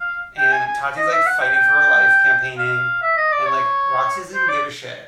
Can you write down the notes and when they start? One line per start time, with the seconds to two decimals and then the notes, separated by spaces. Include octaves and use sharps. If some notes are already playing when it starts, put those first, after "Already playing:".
Already playing: F5
0.38 G5
0.52 G#5
0.67 G#5
0.97 D#5
1.11 E5
1.26 F#5
1.40 G5
1.56 G5
2.58 F5
3.02 E5
3.17 D#5
3.32 D5
3.47 C#5
4.34 C5
4.49 D5